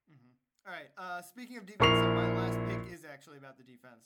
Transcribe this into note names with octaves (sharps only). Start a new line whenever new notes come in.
A#1 E4 A#4 C#6 C7 F7